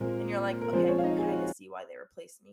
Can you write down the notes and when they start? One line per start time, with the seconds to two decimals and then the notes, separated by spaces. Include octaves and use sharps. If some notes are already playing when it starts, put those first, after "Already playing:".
Already playing: A#2 G#3 A#3 C4 A#4
0.61 A#4
0.73 F3 G#3 C4 C5
0.88 C#4 C#5
0.98 F5
1.04 D#4 D#5
1.19 G#4
1.32 F#4